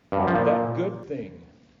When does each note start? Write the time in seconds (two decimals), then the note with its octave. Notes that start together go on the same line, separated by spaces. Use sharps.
0.12 G2
0.20 F#2
0.27 F3
0.35 A#2